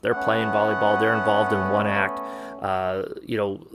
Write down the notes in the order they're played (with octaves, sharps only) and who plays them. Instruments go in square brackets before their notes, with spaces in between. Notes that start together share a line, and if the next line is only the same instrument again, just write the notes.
[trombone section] A3 B3 C#4 [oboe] F#5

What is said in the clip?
They're playing volleyball. They're involved in one act, uh, you know,